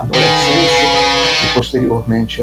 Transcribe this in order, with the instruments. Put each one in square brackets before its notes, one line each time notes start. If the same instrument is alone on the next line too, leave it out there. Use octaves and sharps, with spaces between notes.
[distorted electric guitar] D#3 [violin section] G#4 B4 F5 G#5
[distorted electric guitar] C#3
C#3
C#3
D#3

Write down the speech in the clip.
adolescência e posteriormente